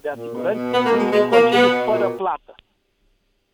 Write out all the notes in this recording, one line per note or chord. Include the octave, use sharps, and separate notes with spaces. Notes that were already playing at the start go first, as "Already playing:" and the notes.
A#2
B2
B2
B2 B3
A#3
B2
G#3
B2 G#3
B2 A#3
B2 B3
B2
A#2